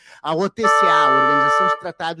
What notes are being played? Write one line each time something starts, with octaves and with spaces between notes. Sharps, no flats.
A4 D5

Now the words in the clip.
a OTCA, Organização de Tratado